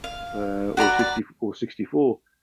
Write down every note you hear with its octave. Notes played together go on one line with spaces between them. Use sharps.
F5
F#4 D5 A#5 B5
D5